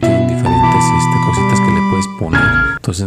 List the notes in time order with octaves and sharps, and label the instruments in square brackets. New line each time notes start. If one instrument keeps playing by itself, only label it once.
[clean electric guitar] B2 [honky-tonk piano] E4
[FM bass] B1 [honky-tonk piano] A5
[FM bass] E3 [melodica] B5 D6
[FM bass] G3
[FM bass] A1 [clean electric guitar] E2 C#3 [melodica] A#4 [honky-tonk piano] F6 G#6